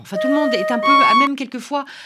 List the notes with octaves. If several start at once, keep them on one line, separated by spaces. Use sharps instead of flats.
D#5
C#6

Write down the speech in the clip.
Enfin, tout le monde est un peu, a même quelquefois